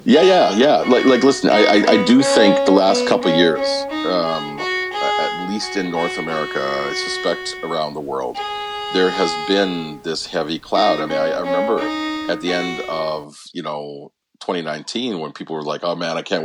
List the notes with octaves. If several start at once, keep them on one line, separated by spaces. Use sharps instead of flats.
G#4
F#4
D#4
B3
C#4
B3
C#4
C#4
D#4
G#4
F#4
G#4
F#4
F#4
F#4
G#4
D#4
C#4
C#4
D#4
F#4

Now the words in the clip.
Yeah, yeah, yeah. Like like listen, I I, I do think the last couple years, um, at least in North America, I suspect around the world there has been this heavy cloud. I mean, I, I remember at the end of you know 2019 when people were like, "Oh man, I can't